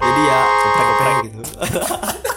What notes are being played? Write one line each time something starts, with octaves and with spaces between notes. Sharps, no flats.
G#4 C5 A#5 C6 C#6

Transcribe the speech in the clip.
Jadi ya Geprek-geprek. capek gitu.